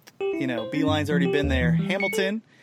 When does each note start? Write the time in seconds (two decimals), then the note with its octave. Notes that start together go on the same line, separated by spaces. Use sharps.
0.21 G4
0.33 E4
0.58 C5
0.74 C#4
0.88 G2
1.11 F3
1.25 G4
1.44 D#2
1.61 E3
1.79 G3
2.00 C#7
2.13 A4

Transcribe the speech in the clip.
you know, Beilein's already been there. Hamilton